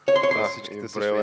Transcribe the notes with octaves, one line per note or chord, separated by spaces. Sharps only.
C#5
C6
C#5
C6